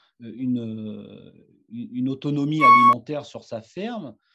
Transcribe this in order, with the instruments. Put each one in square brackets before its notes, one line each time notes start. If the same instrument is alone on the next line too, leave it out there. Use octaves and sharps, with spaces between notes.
[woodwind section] C#6